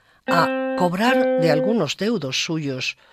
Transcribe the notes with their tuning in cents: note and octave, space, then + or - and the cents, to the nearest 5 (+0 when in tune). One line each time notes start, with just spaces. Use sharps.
C4 +10
C4 -25